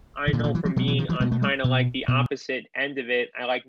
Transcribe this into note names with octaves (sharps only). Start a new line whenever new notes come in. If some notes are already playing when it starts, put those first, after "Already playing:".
D#3
A#2 D3 E3
F#3
D#3 F3
E3 F#3
F3 G3
B2 F#3 G#3
E3 F#3
D#3 F3
E3 F#3
B2 G#3 A#3
A3 B3
G3 A3
B2
B2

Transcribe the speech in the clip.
I know from being on kind of like the opposite end of it, I like